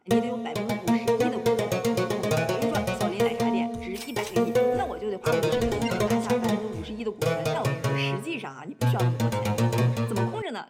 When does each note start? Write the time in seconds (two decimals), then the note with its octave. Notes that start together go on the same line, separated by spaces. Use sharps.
0.11 A#3
0.56 G#3
0.69 G#3
0.88 A#3
1.08 A#3
1.20 B3
1.46 A#3
1.59 G#3
1.72 F#3
1.85 A#3
1.97 F#3
2.10 G#3
2.23 G#3
2.31 D#3
2.37 E3
2.49 F#3
2.62 A#3
2.75 G#3
2.87 F#3
3.01 G#3
3.20 A#3
3.40 A#3
4.16 G#3
4.36 A#3
4.55 B3
5.26 D#3
5.32 E3
5.43 D#3
5.52 B3
5.62 A#3
5.72 G#3
5.82 A#3
5.91 F#3
6.00 G#3
6.10 A#3
6.30 B3
6.44 A#3
6.49 G#3
7.22 D#3
7.26 E3
7.45 D#3
7.65 C#3
7.84 C#3
8.81 B2
9.00 B2
9.20 A#2
9.32 G#2
9.45 G#2
9.58 A#2
9.73 A#2
9.78 B2
9.97 A#2
10.16 A#2